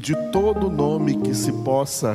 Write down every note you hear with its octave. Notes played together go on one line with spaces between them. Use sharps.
A#3 D#5
D2 G5
G#3 G#4
G#3 F4
D#4 F4
A#2 G4
A#2 F4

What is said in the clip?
de todo nome que se possa